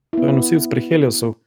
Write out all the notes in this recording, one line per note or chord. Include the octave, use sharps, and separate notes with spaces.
B3 E4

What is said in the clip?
to je nosilc pri Heliosu.